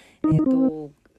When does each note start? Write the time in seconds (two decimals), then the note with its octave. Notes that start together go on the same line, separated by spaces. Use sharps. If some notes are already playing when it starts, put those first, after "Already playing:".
0.24 D#4
0.31 D#3
0.39 D#4
0.46 C4